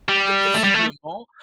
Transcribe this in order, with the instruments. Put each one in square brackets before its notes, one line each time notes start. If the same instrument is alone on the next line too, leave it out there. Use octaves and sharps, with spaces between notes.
[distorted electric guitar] G3
A3
G3
A3